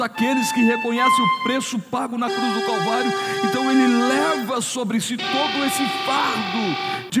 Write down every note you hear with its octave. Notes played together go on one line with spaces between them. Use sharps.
A5
C6
G4 G#6
F#4 G4